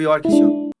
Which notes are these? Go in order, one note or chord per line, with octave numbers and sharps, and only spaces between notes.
G#3 D4 E4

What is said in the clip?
York, assim, ó.